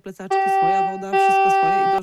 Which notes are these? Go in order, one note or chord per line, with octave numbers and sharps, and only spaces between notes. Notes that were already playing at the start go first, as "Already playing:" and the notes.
G4
G4